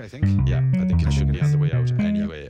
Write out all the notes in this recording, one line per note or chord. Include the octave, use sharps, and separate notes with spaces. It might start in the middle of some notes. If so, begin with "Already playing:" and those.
G2
C2
C3
F#3
E2
C#2
D3
B2
G#3